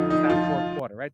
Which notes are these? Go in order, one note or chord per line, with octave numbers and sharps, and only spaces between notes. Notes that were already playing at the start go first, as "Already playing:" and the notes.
Already playing: F2 D3 F3 D#4 F4
D#4
F3 F4